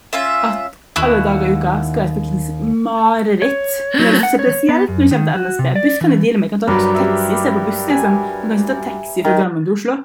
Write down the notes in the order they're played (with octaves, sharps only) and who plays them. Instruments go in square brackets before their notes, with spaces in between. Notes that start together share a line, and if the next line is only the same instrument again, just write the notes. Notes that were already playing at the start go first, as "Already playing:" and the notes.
[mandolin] C#4 F4 E5
[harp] D#2 [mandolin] E4 F#4 F#6
[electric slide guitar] C#5
F#3
F#5
C#5
B3
F#2
D#3
F#4
C3
D5
E3
[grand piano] G2 F#3 [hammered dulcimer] A#4 B4 D5
[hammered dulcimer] G4 E5
G#5
D#3